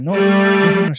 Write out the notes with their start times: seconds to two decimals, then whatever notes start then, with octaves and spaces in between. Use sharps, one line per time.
0.11 G3 A3 G4 D5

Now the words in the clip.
no, Dios no nos